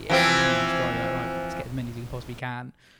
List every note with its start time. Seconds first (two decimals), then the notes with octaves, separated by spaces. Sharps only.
0.10 E3 F3 C4